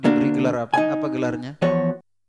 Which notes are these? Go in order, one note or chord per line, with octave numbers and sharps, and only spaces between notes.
D2 A#3 D4 F#4
D#4 G#5
E2 F3 F#4 C#5